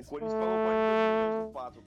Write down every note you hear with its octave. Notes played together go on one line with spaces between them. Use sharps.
A3